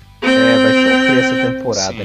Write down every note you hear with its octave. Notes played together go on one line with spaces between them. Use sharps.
C4 G5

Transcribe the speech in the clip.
é, vai sofrer essa temporada, Sim.